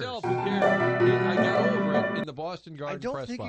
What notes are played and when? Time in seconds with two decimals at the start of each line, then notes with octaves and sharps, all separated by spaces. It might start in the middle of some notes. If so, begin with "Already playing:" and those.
0.23 B2 G5
0.38 G3 A5
0.52 G5
0.61 G3 D5
0.66 E5
0.80 B2 E5
1.00 B2
1.18 G3
1.37 A2 D5
1.46 E5
1.55 G3 D5
1.75 G3
1.94 A2 D5